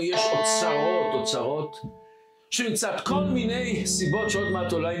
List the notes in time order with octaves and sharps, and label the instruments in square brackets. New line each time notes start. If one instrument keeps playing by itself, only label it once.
[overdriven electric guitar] A4 E5
[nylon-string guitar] D2 G#2 [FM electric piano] F#3
[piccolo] A#6
[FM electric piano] G2 B2 A3